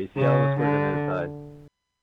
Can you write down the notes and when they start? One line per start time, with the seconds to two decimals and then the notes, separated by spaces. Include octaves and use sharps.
0.17 C#3
0.60 D3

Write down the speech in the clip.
You see Alamo Square's on the other side.